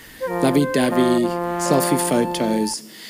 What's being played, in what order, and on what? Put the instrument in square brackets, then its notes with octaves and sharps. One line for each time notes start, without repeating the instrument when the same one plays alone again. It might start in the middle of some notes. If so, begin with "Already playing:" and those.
[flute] C5
[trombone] F3 [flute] A#4
[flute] D5
C5
[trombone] F3 [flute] D#5
[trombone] F3
[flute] C5
D5
A5
[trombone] F3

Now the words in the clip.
lovey dovey, selfie photos,